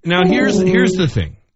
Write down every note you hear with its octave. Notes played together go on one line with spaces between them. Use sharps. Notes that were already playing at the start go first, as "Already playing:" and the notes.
F#4
D4
G#3
F#3